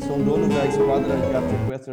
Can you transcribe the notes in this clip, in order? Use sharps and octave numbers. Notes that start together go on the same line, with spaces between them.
C#4
G#3
F#3
D3
G#4
E4
C4
F2
C#5
E2
A2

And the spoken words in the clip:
são donos da Esquadra de Arte Equestre